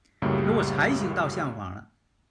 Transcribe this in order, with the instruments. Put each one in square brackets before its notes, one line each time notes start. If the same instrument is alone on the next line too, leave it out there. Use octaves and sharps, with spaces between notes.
[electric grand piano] C#2 F#2 A2 C#3 G3 A#3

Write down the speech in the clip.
如果财星到相方了，